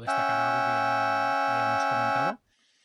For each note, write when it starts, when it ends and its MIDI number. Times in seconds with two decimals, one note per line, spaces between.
0.07 2.30 61
0.07 2.30 76
0.07 2.30 78
0.07 2.30 79